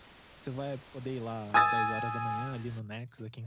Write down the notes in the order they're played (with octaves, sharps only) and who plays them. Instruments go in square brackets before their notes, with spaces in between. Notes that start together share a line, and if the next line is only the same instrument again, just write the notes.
[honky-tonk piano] G#5 D#6 E6 G#6 A6